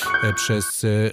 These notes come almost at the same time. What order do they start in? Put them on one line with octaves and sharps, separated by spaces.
F#6 C#6 C#7 G6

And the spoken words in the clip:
e, przez e,